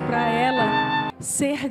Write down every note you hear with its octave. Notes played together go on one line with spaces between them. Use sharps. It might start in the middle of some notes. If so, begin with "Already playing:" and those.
Already playing: D#2 D#3 F#3 B3
A5
C#2 C3 D#3 G#3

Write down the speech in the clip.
para ela ser